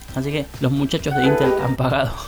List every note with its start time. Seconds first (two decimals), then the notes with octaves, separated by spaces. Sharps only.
1.11 F#5
1.23 E4 G#4 A4 B4
1.43 G4 D#5
1.59 A#4